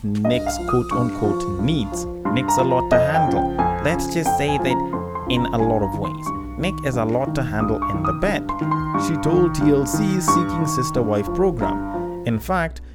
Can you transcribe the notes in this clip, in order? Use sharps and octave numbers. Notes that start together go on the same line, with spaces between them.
G2 D#5
F5
F3
D#6
G2 C#6
F3
G2
F3
G2 C6
A#5
F3
A#5
F2 D#5
G5
C#3 F3
G5
F2 G#5
C#3 F3
F2 G5
G#5
C#3 F3
A#5
F2 C6
C6
C#3 F3
A#5
G2 G#5
A#5
D#3
C6
G2 C#6
D#3
G2
D#3
G2 D#6
C#6
D#3
D#6
G2
C6
D#3
C6
G2 C#6
D#3
G2
D#3
G2 C#6
D#3
G2
F3
G2 A#5
F3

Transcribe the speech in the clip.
Nick's quote unquote needs. Nick's a lot to handle. Let's just say that in a lot of ways. Nick is a lot to handle in the bed. She told TLC's Seeking Sister Wife program. In fact,